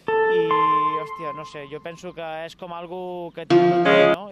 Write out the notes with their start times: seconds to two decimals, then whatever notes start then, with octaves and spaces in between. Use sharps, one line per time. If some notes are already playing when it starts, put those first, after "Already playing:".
0.08 A4
0.51 C6
3.50 F3
3.86 C#3 G#3 C#4